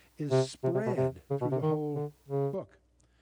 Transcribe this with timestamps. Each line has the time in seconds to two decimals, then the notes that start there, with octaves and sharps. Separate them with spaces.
0.31 C3
0.63 C3
0.74 C3
0.86 B2
0.96 C3
1.30 C#3
1.41 B2
1.52 C3
1.62 D#3
1.95 D3
2.28 C#3